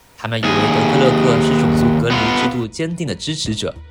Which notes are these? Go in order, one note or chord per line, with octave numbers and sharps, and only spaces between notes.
D#2 G#4
B3 F4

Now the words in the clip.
他们以为德克勒克是种族隔离制度坚定的支持者，